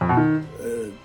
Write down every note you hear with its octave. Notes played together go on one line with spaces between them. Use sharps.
F2
B2
D#3